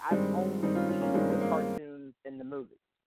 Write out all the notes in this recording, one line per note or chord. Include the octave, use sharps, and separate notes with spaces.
G2 D#3 G3 G#3 C4
G2 D#3 G3 C4 D#4
C#4 F4
C#4 F4
A#3 C#4
G2 D#3 G3 G#3 C4
G#3
A#3